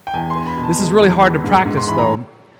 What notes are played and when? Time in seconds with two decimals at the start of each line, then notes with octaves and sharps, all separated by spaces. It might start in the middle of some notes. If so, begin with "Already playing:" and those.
0.07 G5
0.14 E2 G#5
0.30 C6
0.35 B3
0.46 B5
0.57 B2
0.63 A5
0.79 G#3
1.00 E2
1.22 B3
1.44 G#2
1.65 G#2
1.77 C6
1.87 E3 B5
1.98 A#5